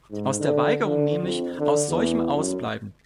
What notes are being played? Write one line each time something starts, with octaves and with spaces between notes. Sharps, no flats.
G#2
D3
D3
F2
D3
E2
F#2